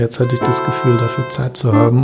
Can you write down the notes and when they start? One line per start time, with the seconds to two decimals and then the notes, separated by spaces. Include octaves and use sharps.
0.23 C5
0.41 E4 F#4 A4 E5
1.72 A3 D4